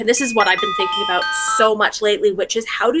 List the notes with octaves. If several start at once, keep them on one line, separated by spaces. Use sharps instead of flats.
D#7
B6
D#6
A5
G7
G6
E6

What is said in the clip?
And this is what I've been thinking about so much lately, which is how do